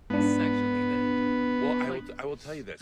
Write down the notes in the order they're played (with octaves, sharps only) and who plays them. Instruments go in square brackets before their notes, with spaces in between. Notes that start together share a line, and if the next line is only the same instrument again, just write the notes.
[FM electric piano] G#2 D4 [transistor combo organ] B3